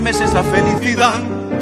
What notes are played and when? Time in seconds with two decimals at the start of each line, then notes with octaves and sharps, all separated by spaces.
0.13 G#4
0.23 F#1 A4
0.44 G#4
0.57 D#3